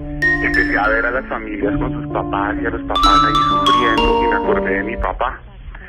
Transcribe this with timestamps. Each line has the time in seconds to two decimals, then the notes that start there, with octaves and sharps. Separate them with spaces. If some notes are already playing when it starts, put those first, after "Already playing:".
Already playing: D3
0.22 F4 A#6
0.54 A6
0.69 C#4
0.84 F6
1.16 A3
1.62 D3
2.10 F4
2.57 C#4
2.96 D6
3.03 D3 E6
3.35 D6
3.50 G2
3.66 C#6
3.97 A#3 A#5
4.44 G3